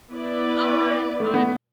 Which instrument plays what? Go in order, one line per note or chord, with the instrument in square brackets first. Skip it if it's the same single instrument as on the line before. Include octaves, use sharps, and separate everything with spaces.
[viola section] B3 E4 B4 D5
[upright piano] A3
B3